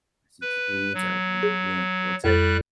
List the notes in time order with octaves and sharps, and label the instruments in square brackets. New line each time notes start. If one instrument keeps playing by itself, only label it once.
[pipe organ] B4
F#3
[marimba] G#4
[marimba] F2 A4 A6 [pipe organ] G3 F#6